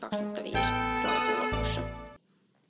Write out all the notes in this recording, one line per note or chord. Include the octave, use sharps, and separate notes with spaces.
G#3
A1 B3 A4 G5
D#6 F#6
A1 D5